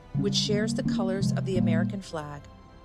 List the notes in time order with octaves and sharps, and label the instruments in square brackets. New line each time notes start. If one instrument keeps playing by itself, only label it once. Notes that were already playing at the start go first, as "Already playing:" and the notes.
[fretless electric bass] C#3 G3 C#4
C#3 G3 A#3
D#3 A#3 C#4
C3 F3 G#3
A#2 G3 A#3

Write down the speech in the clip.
which shares the colors of the American flag.